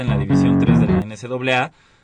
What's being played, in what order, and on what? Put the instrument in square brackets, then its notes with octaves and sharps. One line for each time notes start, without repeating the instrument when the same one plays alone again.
[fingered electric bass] C#2
F#2 C#3
D2 B2 E3 A#3
G1 D#2 F#3